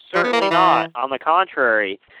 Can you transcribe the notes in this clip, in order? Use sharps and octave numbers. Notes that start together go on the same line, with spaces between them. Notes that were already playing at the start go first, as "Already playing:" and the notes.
F3
B3
A#3
G3
E3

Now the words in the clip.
Certainly not. On the contrary,